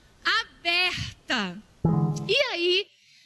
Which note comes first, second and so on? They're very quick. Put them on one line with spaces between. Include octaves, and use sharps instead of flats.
E3 G#3 D3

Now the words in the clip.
aberta? E aí,